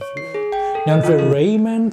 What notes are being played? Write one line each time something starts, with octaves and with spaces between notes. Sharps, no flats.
C#5
C7
G#4
G5
A4
D#5
F4
A4